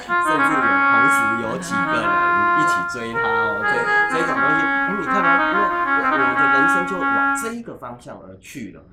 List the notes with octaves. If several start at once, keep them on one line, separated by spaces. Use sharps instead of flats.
F4
D#4
C#4
C4
C#4
C#4
D#4
F4
A#4
G#4
A#4
G#4
C4
C#4
C4
C#4
C4
C#4
D#4
F4
F4
C#4
C4
D#4
C#4
C#4
C#4